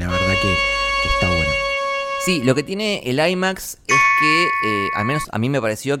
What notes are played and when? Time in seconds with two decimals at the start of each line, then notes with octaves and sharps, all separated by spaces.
0.11 C#5 C#6
3.89 C#6 A6 B6 C#7 D#7